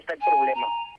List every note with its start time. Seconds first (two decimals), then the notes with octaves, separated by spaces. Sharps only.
0.21 G#5
0.55 A#5